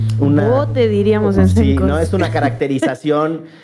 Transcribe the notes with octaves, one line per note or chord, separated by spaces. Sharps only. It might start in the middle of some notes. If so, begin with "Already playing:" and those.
Already playing: A2
G#2
F#2
F2
E2
F2
G2
A2
A#2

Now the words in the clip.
una... Bote, diríamos en Sí, no es una caracterización,